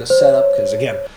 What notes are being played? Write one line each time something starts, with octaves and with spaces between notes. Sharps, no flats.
C5
C#5